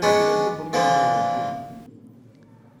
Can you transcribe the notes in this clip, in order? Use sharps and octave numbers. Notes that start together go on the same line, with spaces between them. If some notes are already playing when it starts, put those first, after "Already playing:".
G#3 B3 C#4 D4
D3 E3 F3